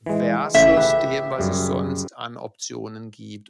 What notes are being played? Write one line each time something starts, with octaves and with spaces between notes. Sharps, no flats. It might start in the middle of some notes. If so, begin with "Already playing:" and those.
E3 G#3
A1 A2 C#3 E5
G4 B4
F#2 C#3 G3